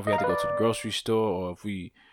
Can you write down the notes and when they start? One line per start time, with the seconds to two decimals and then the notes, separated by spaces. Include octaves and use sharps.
0.07 D#5
0.13 A#5
0.18 F5
0.24 B4
0.29 D5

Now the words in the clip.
If we had to go to the grocery store, or if we